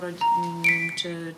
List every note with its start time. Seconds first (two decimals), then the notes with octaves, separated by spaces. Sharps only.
0.21 A#5
0.64 B6 C#7 D7